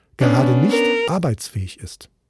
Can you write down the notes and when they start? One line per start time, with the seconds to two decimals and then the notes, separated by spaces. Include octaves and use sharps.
0.21 B3 C#4 D4
0.70 A#4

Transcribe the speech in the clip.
gerade nicht arbeitsfähig ist.